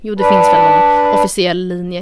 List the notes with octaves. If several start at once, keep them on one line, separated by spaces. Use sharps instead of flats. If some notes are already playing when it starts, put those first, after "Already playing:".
D4 B4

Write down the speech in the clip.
Jo det finns väl någon officiell linje.